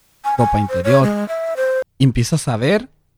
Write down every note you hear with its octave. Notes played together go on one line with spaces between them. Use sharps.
G#5
G#5
C5
C#5
G#3
E5
C5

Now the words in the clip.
ropa interior. Y empiezas a ver